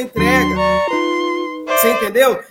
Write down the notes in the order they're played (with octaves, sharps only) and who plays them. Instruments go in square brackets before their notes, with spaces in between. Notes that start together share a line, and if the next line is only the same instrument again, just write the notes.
[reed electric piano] D#2 F#3 F#4 [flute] D4 [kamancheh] C6
[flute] D5 [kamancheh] A#5 C#6
[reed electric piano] D#4 B4 [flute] F4 [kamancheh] C6
[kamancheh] C5 D5 [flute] E5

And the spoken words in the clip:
entrega. Você entendeu?